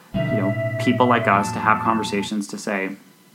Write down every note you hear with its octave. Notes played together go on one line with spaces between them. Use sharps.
B2 D3 F3 G3 C#4 D#4 E5
A2
F2 A#2 F#3 A5